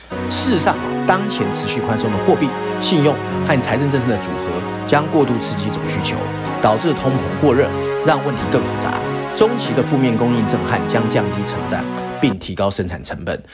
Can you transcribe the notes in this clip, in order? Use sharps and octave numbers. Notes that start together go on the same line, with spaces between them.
F#2 F#3 B3 D#4
C#3 B3 F#4
D#3 B3 G#4
G#2 F#3 D#4 G#4
G#2 F#3 D#4 F#4
F#2 C#3 F#3 D#4
F#2 F#3 C#4 F#4
G#2 F#3 D#4
D#3 G#3 C#4
G#2 D#3 B3 D#4
D#3 F#3 C#4 F#4
F#2 C#3 G#3 C#4
C#3 G#3 C#4 G#4
G#2 G#3 B3 D#4 F#4
C#3 G#3 C#4 F#4
D#3 B3 D#4
D#3 G#3 B3 F#4
B2 G#3 D#4 G#4
B2 F#3 B3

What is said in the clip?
事实上啊，当前持续宽松的货币、信用和财政政策的组合，将过度刺激总需求，导致通膨过热，让问题更复杂。中期的负面供应震撼将降低成长，并提高生产成本。